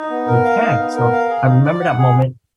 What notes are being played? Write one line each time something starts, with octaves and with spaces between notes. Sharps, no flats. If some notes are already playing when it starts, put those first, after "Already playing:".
Already playing: D#4
B3
A#4
F5
D#4
B3
A#4
F5
G#4
D#4
D5
F#5
G#4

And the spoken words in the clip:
we can. So I remember that moment.